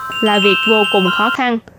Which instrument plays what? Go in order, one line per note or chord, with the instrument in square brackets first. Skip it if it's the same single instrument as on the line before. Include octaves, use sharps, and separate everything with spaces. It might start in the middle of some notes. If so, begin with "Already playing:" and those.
Already playing: [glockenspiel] C6 E6 G6
F7
G7
F7
C6 E6 G6 E7
F7
G7
C6 F6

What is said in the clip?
là việc vô cùng khó khăn.